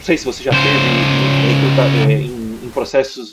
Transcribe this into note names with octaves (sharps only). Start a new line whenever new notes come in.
C#2 C5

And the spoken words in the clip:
sei se você já teve em, em, recruta, é, em, em processos